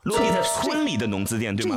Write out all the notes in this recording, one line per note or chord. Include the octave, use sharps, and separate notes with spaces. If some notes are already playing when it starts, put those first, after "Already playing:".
A#4 D5 E5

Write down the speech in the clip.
落地在村里的农资店对吗？